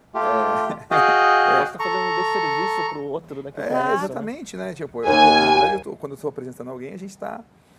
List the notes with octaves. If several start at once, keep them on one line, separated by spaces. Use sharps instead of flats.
A3 F4 G4
F#4 G#4 D#5 F5 G5
A4 A#5 C#6
D#2 G#5